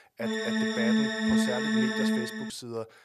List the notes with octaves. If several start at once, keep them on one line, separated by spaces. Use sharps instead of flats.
A3 A6 A#6